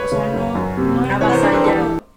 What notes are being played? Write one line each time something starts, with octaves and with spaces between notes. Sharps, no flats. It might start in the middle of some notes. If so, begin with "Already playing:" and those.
Already playing: B4 C#5
C#3
F#2
F#2
C3
C3
E3 B4 C#5
A#4 C5
D4 G#4 A#4
A4 B4
E3 G4 A4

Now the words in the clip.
o sea, no, no era Avasallar. tanto...